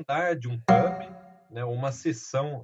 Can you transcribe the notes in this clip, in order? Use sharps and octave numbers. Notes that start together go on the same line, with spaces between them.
F#3 F5